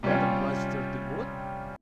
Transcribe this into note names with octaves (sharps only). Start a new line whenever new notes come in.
C3 G3 C#4 F4